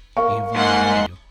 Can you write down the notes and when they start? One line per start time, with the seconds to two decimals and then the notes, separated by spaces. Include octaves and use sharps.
0.17 A#4 F5 C#6
0.56 G#2 A#3 F#5 C6